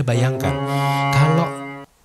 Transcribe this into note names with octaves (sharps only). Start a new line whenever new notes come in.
C3
C#3
C#3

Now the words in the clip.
bayangkan kalau